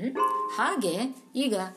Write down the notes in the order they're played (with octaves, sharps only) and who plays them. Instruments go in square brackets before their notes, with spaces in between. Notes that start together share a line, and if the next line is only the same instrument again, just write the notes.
[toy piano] D#4 G4 G#4 C5 A#5 C6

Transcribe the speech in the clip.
ಹಾಗೆ ಈಗ